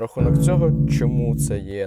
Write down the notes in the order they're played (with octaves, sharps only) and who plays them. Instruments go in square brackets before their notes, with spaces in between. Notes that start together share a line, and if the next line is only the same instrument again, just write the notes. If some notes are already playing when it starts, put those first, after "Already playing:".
[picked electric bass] A1 D2 C#3 E3